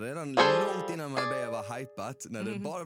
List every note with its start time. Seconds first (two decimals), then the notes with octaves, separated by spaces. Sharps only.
0.37 F3 G3 G#4 A4 C5
1.17 G#4 D5